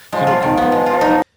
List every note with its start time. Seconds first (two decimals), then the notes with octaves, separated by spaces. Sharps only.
0.12 F3 G#3
0.21 F#3
0.27 F3 F4
0.43 D#3
0.57 B3
0.72 G#3
0.86 F4
0.92 F3
1.01 F#3 D#4